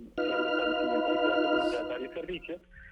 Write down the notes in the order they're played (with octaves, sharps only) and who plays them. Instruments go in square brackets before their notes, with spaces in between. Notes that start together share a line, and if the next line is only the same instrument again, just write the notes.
[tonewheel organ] D#4 F4 B4 F6